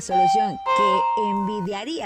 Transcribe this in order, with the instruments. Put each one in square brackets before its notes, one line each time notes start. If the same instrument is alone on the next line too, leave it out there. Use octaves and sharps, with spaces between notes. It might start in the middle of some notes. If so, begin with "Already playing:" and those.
[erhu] G5
[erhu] C5 [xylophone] A#5
[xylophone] A#5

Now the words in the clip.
solución que envidiaría